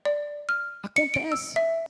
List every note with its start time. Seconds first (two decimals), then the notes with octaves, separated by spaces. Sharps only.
0.05 D5
0.49 F6
0.96 C#7
1.14 D7
1.32 E6
1.56 E5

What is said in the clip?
Acontece.